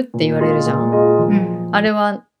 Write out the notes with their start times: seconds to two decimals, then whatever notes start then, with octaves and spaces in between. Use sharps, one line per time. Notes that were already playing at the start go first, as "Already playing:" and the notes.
0.14 A#2
0.39 G#3 F4 G#4 D#5
0.66 A#2
0.92 G#3 F4 G#4 D#5
1.19 F3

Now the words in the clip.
って言われるじゃんうんあれは